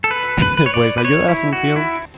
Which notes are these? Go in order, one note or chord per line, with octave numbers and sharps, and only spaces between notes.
A4
B4
B4
B4
C#5
D5
B4
C#5
E4
F#4
E4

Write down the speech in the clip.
pues ayuda a la función,